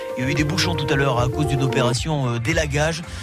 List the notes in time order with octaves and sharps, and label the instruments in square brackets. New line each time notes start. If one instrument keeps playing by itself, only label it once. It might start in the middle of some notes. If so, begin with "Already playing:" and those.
Already playing: [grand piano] A#4 C5
[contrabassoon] F3
D#3
D3
D#3
[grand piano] A#4
A4
F4
G4
A4
[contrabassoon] A#2 [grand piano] A#4